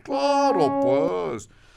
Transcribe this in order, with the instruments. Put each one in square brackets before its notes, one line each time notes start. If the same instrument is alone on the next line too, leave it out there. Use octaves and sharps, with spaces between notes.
[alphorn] C#4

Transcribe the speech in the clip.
Claro, pues,